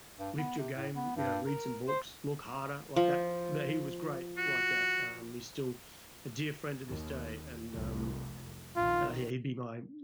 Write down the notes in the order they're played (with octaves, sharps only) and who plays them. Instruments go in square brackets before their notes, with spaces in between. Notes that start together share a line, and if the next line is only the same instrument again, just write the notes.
[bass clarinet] G2
B3
C3
A2
B3
G2
A#4
C5
[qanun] F3
[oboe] F#4
[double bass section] D#2
F1 C2 F2
[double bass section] A#1 D#3 [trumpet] F4